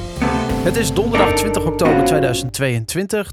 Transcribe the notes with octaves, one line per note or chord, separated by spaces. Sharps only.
C3 A3 B3
D4 D#4 A4 A#4 D5
B1 B3 C#4 F4 F#4 C5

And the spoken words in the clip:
Het is donderdag 20 oktober 2022.